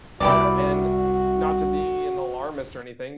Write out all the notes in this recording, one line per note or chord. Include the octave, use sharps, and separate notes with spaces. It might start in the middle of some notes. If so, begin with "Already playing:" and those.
C2 E4 F#4 G4 D5